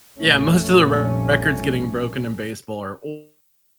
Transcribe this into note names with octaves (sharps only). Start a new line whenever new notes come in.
F1 A#1 A#2 G3 A3 C#4